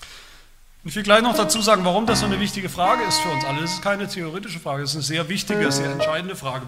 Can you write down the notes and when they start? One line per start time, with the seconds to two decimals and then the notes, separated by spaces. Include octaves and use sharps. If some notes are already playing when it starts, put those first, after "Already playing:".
1.34 D#4
1.56 F7
2.08 C2
2.83 D#4
5.50 G#3
5.65 C#3
6.00 D#5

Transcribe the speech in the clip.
Ich will gleich noch dazu sagen, warum das so eine wichtige Frage ist für uns alle. Das ist keine theoretische Frage, das ist eine sehr wichtige, sehr entscheidende Frage.